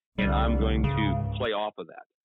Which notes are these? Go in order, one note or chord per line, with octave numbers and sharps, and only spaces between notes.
C2 D3 G3
C#2 G#2 C#3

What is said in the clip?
and I'm going to play off of that.